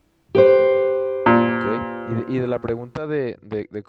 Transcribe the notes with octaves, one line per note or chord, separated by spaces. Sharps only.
G4 B4 C5
A#2